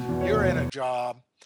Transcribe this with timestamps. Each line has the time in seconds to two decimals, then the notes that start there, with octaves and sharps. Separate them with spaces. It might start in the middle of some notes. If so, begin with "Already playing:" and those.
Already playing: B2
0.08 E2
0.21 C#5
0.34 F1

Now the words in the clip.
you're in a job